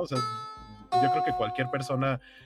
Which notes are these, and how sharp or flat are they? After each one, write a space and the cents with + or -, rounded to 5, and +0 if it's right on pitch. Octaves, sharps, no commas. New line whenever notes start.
A4 -25
F#4 -30